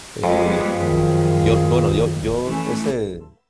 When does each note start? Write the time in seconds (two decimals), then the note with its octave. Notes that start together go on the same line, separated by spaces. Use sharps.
0.24 F2 G3 G#3 B3 F4 G#4
0.79 F#2 D#3 F3
2.46 E3 A3 C#4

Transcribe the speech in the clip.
yo, bueno, yo, yo, ese